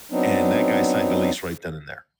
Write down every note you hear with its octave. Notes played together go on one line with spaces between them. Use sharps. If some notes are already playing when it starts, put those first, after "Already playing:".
F#3 B3 C4 D4 D#4